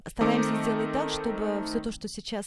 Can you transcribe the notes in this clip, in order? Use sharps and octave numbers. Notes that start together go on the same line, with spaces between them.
D#3 A3 C4 D#4 D6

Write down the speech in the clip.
стараемся сделать так, чтобы все то, что сейчас